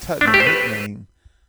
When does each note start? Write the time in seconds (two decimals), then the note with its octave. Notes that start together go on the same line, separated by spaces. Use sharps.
0.21 D4
0.28 A3
0.34 G4
0.40 C5
0.47 B4